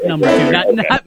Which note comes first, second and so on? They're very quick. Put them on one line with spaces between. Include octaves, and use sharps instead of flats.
C4 D4 E4 A4 B3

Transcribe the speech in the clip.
that number right two, there. not Okay. not